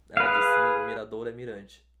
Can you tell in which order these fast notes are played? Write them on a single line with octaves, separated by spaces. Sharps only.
F5 B4 G#4